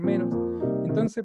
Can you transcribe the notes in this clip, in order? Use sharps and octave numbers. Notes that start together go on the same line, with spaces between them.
A#2 F3 C4
F2 F3 A#3
C3 G3 A#3 D#4
C3 D#3